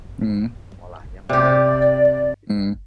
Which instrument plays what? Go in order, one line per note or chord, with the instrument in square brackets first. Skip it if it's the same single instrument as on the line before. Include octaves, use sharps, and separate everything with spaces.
[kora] C3 G4 [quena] D5